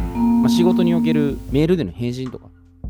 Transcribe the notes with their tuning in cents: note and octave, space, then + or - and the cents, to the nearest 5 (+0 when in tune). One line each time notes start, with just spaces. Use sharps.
A#3 +10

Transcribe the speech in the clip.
まあ、仕事におけるメールでの返信とか、